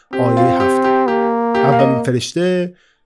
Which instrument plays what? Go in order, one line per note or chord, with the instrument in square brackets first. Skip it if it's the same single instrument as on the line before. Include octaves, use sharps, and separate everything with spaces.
[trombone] C4 [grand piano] G4
[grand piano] F4
G4
G4
[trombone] A#3 [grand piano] G4
[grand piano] G4
F5
D#5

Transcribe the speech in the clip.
آیه هفته اولین فرشته